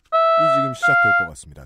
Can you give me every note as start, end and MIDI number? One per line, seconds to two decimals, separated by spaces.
0.13 0.74 76
0.83 1.22 77